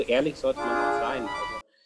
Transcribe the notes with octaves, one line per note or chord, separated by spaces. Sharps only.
D4 F4 G#4 D6
D#6
D6
D#6
B5
D6
B5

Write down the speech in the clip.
ehrlich sollte man auch sein. Also